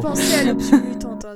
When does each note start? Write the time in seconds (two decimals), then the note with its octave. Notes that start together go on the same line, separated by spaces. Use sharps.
0.07 C#2 C#3 F#3 A#3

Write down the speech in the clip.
pensé à l'option mutante, hein.